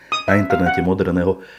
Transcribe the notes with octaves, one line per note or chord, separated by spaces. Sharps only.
D#6
E5
F5
F#5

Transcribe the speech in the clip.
na internete moderného,